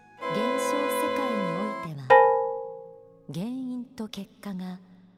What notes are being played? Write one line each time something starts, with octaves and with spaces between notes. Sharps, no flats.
A3 C4 E4 B4 C#5 C6
A#4 C5 G#5 A5 B5 A#6